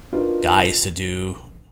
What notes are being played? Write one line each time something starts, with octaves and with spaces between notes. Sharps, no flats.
D4 D#4 F4 F#4 A#4 B4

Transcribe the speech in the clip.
guys to do.